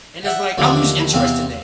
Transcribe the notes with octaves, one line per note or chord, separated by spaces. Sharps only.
E5 F#5 G5
D#2 D3 F3 A3 D5 D6
E2 C3 C4 F5